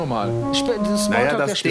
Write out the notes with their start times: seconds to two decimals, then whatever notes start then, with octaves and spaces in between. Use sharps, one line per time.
0.18 A#2
0.42 C#4
0.73 G#3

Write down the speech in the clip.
nochmal? Spe das Naja, Smalltalk, das der.